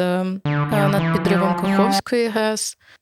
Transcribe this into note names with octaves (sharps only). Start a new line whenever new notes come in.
D3
D3
E3
F3
G3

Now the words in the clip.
Е, над підривом Каховської ГЕС,